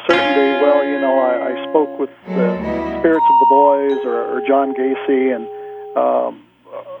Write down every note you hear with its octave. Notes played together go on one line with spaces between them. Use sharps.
C#4 F4
F#3 G#3 A#3 A4
D2 G3 B3 E4 D#5
A#5 B5
G#4 G5